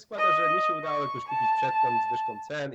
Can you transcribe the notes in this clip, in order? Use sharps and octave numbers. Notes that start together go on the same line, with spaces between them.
D#5
C#6
A5